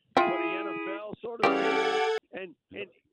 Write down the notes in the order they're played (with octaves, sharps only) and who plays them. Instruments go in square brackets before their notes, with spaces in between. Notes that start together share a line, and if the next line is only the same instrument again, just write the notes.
[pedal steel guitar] E4 G#4 [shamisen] F4 E5 G5
[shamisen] C#3 E3 G3 [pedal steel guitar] G4 F5 [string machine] A4 F#5 G#6